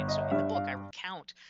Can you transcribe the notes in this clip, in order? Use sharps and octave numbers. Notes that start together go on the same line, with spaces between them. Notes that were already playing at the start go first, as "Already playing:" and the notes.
Already playing: G1
D#5
G2 E5
F5